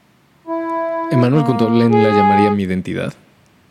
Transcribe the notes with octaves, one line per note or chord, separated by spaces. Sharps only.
E4
A#3
G#4